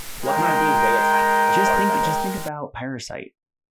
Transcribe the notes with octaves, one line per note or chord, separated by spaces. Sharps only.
G#3 A#4 G5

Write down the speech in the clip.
what kind Yeah. of themes they attack? Just think. Just think about Parasite.